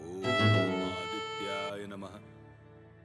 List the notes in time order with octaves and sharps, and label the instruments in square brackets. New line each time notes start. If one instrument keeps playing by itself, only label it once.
[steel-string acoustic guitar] B2 [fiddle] E5
[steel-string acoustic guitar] A2
F#2
[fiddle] A4